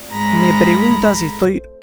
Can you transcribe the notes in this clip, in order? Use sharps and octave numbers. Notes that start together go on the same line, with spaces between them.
G#2 G#3 A#5 B5 A#6